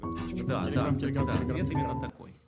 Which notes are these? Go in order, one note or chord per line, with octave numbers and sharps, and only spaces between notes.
E2 C#6
E2
F#3
C#3
E2
C#3
C#3
C#3
D#2 B5
D#2
D#2
C#3
C#3 A5